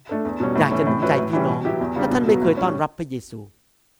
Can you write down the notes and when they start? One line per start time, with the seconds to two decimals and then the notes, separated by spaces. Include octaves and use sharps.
0.09 A3 D4 A4
0.25 E2
0.40 B2 G3 C#4
0.56 A2
0.71 E3 A3 C#4
0.87 A2
1.02 F#3 C#4 E4 B4
1.18 A2
1.33 E3 G3 C#4 G4
1.49 B2
1.65 F#3 B3 E4 G4
1.81 E2
1.96 C#3 G3 D4 G4
2.11 B2
2.27 F#3 B3
2.42 A2
2.57 G3 C#4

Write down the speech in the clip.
ๆ อยากจะหนุนใจพี่น้องถ้าท่านไม่เคยต้อนรับพระเยซู